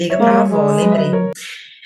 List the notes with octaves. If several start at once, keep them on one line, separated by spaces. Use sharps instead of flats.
C#5 E5
A#3
G#3
B4 D#5
E5
B4 D#5
A#4 C#5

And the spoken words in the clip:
liga para a sim, avó, lembrei. sim,